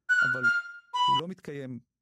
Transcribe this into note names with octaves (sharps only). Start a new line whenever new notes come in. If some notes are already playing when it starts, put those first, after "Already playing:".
F#6
F6
F6
B5